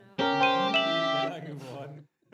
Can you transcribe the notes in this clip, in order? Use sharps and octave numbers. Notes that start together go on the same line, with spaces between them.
C#4 G4 A#4
C5 G5 D#7
E5 E7 F#7